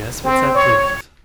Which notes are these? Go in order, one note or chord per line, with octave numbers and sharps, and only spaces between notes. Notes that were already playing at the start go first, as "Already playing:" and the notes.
C4
C#5